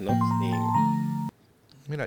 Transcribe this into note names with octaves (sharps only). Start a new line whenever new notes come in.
A2 F3 A#3 G5
C6
A#5
A5
D3 F3 A3 A#5